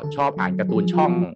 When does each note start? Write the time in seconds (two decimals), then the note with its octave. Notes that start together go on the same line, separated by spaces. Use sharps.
0.03 D3 A4
0.37 F#3
0.69 F3 G#4
0.93 F4
1.02 F3 F#4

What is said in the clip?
ชอบอ่านการ์ตูนช่อง